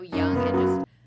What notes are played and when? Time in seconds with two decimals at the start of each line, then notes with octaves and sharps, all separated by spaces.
0.12 F#2 D#4
0.33 C#3 B3
0.54 F#3 B3